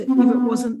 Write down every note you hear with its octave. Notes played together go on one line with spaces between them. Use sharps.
C4
B3
B3